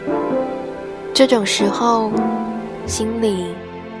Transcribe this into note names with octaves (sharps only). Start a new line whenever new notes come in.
D4 E4 F4 A4
C4
B3 C#4 E4 A5
A3 A#3 E4 F#4